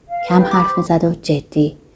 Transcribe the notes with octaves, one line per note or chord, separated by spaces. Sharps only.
F5
B4
G4
B5 D6
C5